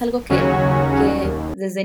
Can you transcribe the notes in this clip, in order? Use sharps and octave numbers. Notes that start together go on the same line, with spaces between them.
D#2 C#3 F#3 C#4 F#4
D#2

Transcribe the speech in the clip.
algo que que desde